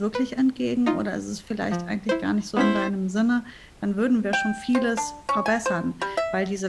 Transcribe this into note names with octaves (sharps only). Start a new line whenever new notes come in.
B4
D#4 F4
F3
E4 C5
B3 C#4 E4 C5 B6
G5
C4
D4
C#4
G#5
C5
G3
E5